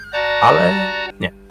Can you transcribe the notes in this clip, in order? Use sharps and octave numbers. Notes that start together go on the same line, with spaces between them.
F#4 D5 A5 A#5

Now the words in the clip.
ale.